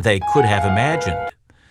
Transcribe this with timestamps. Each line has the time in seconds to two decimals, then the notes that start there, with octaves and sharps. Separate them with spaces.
0.21 G#5
0.37 F#5
0.53 F5
0.68 F5
0.92 B4